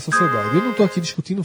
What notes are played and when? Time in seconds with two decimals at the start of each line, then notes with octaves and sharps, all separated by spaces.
0.12 G#3 C5 D#6 G6 G#6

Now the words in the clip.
sociedade. Eu não estou aqui discutindo